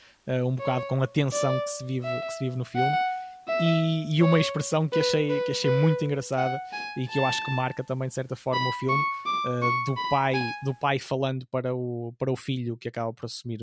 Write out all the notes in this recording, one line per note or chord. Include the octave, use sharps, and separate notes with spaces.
C#5
D5
E5
F#5
E5
C#5
B4
B4
B4
F#5
G#5
A5
B5
C#6
D6
C#6
B5
G#5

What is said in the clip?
uh, um bocado com a tensão que se vive, que se vive no filme e, e, uma expressão que achei, que achei muito engraçada e que eu acho que marca também de certa forma o filme uh, do pai do pai falando para o, para o filho que acaba por assumir